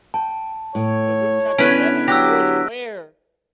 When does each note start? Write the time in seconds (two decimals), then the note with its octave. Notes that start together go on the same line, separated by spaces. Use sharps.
0.14 G5 A5
0.75 A2 C#5
1.58 D3 B3 C#4 E4 B4 B6 D7
2.08 F#3 G4 E6 F#6 A#6